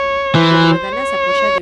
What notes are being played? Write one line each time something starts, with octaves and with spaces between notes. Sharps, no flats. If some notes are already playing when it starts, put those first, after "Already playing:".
Already playing: C#5
E3 C5
C#5